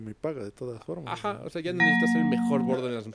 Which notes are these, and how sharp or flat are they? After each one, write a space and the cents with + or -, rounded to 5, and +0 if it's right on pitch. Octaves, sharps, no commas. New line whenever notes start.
F#3 -25 A#3 +0